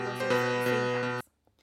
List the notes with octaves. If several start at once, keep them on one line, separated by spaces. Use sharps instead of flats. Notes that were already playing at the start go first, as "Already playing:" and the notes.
Already playing: B2 G4
C5
B2 B4
B2
B2